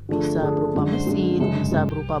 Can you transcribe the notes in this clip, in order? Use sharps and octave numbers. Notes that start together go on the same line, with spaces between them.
D3 F3 A3 D4 G#4
D3 F3 A3 D4 G#4
F#2 D3 G#3
F#2 D3 G#3
F#2 C#3 G#3
C#3 G#3